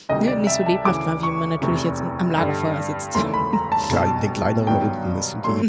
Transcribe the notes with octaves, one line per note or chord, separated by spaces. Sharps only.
D2 C3 D#3 G3 D#5
D5
E5
A5
D2 C#3 E3 D6
C#6
F1 E2 C3
G2 D3 G3
E1 D#2 C#3 E3 A3 C6
B5
A#5
A5
B1 B2 G3
G2 D#3 F#3 B3 G5
A#2 F#3 A3 C6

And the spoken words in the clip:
ne, nicht so lebhaft war, wie man natürlich jetzt am Lagerfeuer sitzt. Klar, in den kleineren Runden sind die mhm.